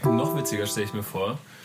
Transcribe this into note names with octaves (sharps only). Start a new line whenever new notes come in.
E4 G4